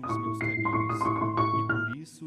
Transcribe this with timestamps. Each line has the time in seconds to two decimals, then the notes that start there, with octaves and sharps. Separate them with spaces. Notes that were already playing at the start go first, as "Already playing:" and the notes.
0.03 D#6
0.09 A2 C#6
0.25 A2
0.41 A2 C7
0.57 A2
0.65 C6
0.73 A2 C#6
0.89 A2 D#6
1.01 C6
1.05 A2 C#6
1.16 C#6
1.21 A2 C6
1.37 A2 C#6
1.53 A2
1.69 A2 F6